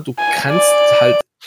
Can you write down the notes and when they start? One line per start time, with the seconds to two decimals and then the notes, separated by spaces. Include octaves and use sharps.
0.19 G#5
0.51 D5